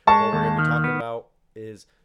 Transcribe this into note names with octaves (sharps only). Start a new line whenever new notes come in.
G#3 A5 C#6
D#2
D#3
B3